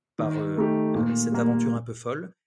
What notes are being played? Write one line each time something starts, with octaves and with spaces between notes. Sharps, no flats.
D#3
A3 D#4 G4
A#2
G3 A#3